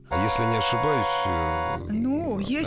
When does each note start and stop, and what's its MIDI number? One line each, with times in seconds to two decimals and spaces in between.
0.11 1.75 71
0.11 1.75 73
0.11 1.75 77
0.11 1.75 78
0.11 1.75 82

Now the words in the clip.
А если не ошибаюсь, э, ну, есть...